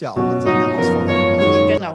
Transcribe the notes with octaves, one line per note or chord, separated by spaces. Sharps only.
B2 F#3 C#4 F#4
B2 F#3 C#4 D#4 F#4
F#2 F3 B3 A#4
F#2 F3 B3 C#5
F#2 D#3 G#3 D#4 F#4 C#5